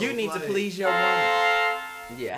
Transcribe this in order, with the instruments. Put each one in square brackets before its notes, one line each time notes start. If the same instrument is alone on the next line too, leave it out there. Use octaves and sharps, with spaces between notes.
[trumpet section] C4 A4 F5 A#5 C6